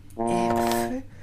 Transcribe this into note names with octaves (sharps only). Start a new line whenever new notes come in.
A#2